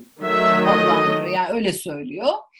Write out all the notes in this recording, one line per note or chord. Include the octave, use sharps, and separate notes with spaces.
D#3 F#3 A3 E5
D#5